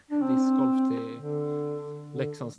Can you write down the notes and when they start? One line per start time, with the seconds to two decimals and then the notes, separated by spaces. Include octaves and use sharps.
0.11 D4
0.22 C4
1.15 D3
2.10 D3